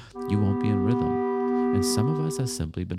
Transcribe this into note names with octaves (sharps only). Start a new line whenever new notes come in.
B3 G4